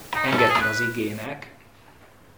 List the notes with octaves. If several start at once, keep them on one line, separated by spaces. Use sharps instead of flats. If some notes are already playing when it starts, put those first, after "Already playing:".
D#4
C#4
A4
G#4
B4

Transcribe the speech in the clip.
engedni az igének,